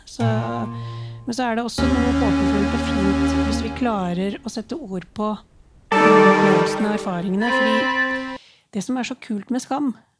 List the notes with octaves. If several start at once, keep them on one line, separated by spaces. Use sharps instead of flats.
A#2
D#2 C#4
D#3 G3 D#4 A4 D5 A5
C4 B5 A6